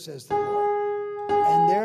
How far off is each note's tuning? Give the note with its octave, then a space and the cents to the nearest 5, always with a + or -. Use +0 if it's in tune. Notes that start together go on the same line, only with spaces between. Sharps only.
G#4 -15
G#4 -20